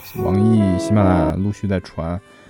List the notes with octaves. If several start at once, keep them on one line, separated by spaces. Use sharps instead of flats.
C#2 C#3 E3 F#4
E4
F#2 E3 D#4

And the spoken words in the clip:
网易、喜马拉雅陆续在传，